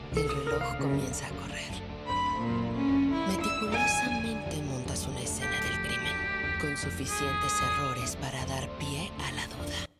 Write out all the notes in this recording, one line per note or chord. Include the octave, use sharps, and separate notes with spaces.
A4
D#6
A#4
F5
C#3
B5
A#2
C#4
E4
E6
G#5
G4
G#4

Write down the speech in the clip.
Y el reloj comienza a correr. Meticulosamente montas una escena del crimen, con suficientes errores para dar pie a la duda.